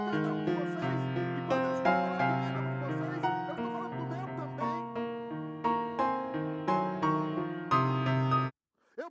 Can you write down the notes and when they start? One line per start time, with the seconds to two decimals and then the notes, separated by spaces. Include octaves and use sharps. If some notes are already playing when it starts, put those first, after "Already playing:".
Already playing: G#3 F#5
0.13 D#3
0.47 F3
0.82 C3
1.16 F3
1.50 C4
1.85 F#3 F5 G#5
2.19 C3 F5 G#5
2.54 C3
2.89 D#3
3.23 F3 F#5 A#5
3.58 A#3
3.92 C3
4.27 C3
4.61 A#3 A#5 C#6
4.95 A#3
5.30 D#3
5.64 A#3 A#5 C#6
5.99 C4 G#5 C6
6.34 D#3
6.68 F#3 G#5 C6
7.02 D#3 A#5 C#6
7.37 F3
7.71 C3 C6 D#6
8.06 C3
8.31 D#6